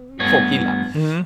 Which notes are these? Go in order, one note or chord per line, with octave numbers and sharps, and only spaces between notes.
G2 A3 B3 C#5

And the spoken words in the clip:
folk gillar. Mm.